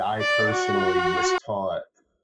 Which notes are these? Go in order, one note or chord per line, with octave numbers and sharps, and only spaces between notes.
D5
F#4